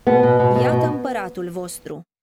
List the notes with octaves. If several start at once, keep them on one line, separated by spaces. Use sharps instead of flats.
B2 B3
B2
B2
B2
B2